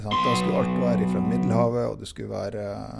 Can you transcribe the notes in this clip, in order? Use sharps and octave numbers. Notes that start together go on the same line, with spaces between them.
B1 C6